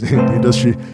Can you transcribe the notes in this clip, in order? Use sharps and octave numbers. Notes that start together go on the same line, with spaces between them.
C3 A3 C4 B4 C5